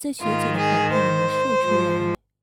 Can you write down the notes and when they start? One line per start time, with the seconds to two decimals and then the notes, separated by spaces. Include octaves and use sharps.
0.21 G#2 D#3 F4
0.58 G#4
0.93 C5
1.64 G#2 F3